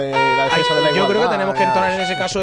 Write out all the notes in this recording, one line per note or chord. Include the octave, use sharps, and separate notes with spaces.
A#4
B4
A5
F#5